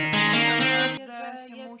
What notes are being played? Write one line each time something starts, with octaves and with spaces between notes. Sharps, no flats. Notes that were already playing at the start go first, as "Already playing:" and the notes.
Already playing: D#3
G#3
A#3
C4